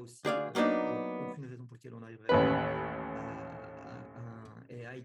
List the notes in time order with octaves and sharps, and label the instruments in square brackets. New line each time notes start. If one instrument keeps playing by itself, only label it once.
[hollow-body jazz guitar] D2 G#4 D5 F5
F#3 A#3 B3 D4 D#4
[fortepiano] A1 D#2 B4